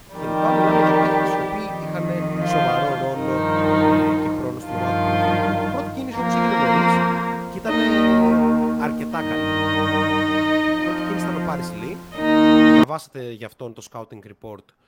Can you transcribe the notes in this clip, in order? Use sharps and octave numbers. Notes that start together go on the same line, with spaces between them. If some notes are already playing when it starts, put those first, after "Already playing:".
F2 D#3 G3 G4
F2 D#3
F3 F4
G2 D#3 F3 D#4
G2 D#3 F3 F4
F2 F3 A#3 A#4
D#2 D#3 D#4 D#5
G2 D#3 D#4 D#5
F2 F3
D#2 D#3 D#4 D#5